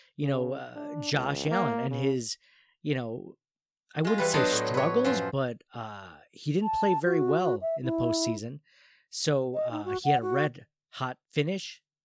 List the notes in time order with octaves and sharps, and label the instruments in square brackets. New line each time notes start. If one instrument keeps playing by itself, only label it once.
[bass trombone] C#3
D4
C#2
A#3
C#3
[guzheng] G#3 F4
E3 G3 B4
F#3 B3 D4 C5 D#5 A5
A2
B4 C#5
F#2 F3 C5
[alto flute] A5
F#4
E5
E4
D#5
D#4
F#4
F#5
F#4